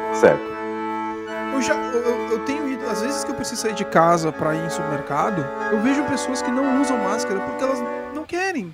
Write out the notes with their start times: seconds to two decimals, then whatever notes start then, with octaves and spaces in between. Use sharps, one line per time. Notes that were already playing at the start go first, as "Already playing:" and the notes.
Already playing: A3 E4 A4
0.12 D6
0.26 F#6
0.30 E6
0.51 A3 E4 A4
1.27 A3 E4 A4 F#6
1.46 E6
1.65 F#6
1.83 E6
2.03 A3 E4 A4 D6
2.19 D6
2.29 C#6
2.54 B5
2.79 A3 C#4 G#4 A5
3.04 E5
3.31 G#5
3.55 A3 C#4 G#4 F#6
3.76 E6
4.13 F#5
4.23 A5
4.32 A3 C#4 G#4 G#5
4.52 G#5
4.71 F#5
4.90 D5
5.08 A3 C#4 G#4 A5
5.27 G#5
5.34 A5
5.60 G#5
5.76 E5
5.85 B3 D4 F#4 F#5
5.99 F#5
6.05 G#5
6.17 F#5
6.23 G#5
6.43 B5
6.62 B3 D4 F#4 E5
6.73 F#5
6.85 E5
7.00 F#5
7.38 B3 D4 F#4 F#5
7.64 D5
7.84 C#5
7.89 D5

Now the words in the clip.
Certo. Eu já. Eu, eu tenho ido. Às vezes que eu preciso sair de casa para ir em supermercado, eu vejo pessoas que não usam máscara porque elas não querem.